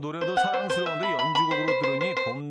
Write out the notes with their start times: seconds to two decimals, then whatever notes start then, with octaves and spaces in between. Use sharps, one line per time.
0.21 C5
0.37 F#5
0.54 C5
0.70 C5
0.86 E5
1.03 B5
1.19 B5
1.35 B5
1.51 C5
1.68 C5
1.83 C5
2.01 C5
2.17 C5